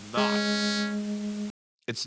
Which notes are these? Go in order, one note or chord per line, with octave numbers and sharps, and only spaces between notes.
G#3 C#4